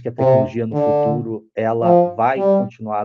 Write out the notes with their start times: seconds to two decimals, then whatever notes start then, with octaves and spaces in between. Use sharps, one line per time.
0.18 C3
0.73 D3
1.83 F3
2.38 G3